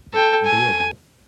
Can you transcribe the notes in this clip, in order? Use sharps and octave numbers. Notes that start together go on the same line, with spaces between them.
A4 G5
G#5